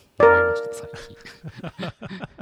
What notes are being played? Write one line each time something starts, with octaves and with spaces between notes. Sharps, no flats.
A#4 D5